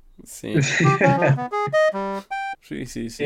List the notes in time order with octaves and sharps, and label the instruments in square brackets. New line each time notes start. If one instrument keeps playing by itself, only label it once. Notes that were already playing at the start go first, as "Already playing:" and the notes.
[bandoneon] G4
C#4
F3
B3
G#4
D#5
G3
G5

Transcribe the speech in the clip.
Sí. sí, sí, sí.